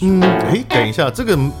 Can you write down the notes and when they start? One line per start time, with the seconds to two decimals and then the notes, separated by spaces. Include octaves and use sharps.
0.22 A#1 A2 F3 A3 C#4 F#4
0.70 D4 D#4 F#4